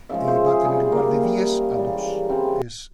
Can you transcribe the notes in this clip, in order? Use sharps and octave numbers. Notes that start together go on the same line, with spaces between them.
C#3 F3 G#3 E5
C5
G#4
C#3 G3 G#4
A#3
C#3 G3
C#3 E3 G3
C#3 E3 G3 C4